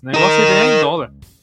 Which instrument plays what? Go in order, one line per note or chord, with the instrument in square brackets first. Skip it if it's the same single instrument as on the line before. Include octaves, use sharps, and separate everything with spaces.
[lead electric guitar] D#4 A#4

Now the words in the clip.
O negócio é ganhar em dólar.